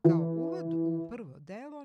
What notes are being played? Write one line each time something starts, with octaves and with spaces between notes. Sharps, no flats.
E3